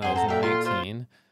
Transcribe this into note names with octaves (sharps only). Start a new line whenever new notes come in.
F2 G#4 C5 F#5
A4 F#5 A#5
A#2 A4 E5 F5 G5
F4 C6
F4 C5